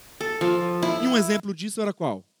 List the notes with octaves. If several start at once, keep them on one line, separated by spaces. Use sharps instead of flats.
A4
F3
E4